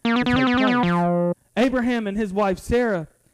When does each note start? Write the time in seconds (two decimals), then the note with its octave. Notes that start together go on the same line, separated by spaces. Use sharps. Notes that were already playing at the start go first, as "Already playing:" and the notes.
0.05 A#3
0.16 B3
0.26 B3
0.36 C4
0.47 B3
0.57 C4
0.67 B3
0.83 F3